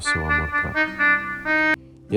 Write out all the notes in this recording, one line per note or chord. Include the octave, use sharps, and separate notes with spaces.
D4
D4
D4
D#4
D4
D#4